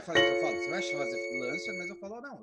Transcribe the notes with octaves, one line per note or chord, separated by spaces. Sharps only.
F4 A4 C#5 A#6 C#7 F#7